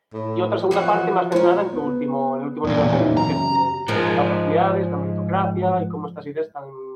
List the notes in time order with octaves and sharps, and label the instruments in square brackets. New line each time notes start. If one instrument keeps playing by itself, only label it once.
[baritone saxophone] A2
F3
[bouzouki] E3 F#3 F#4
[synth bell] G#3 F4 C5 [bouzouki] C#4 A#4
[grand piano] B3
[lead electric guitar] E2 A#2 [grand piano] D5
[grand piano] E3 C#4 D#4
[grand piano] F#2 C#3 [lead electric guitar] A#5
[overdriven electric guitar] G#2 [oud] F3 G#3 A#4